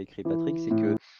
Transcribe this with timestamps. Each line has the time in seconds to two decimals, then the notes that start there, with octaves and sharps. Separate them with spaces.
0.25 E3
0.71 A2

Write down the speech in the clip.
écrit Patrick, c'est que